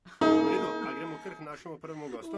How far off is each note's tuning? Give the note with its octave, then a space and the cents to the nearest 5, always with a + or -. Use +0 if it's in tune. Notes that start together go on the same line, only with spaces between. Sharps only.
A#3 +0 D#4 +35 G#4 +30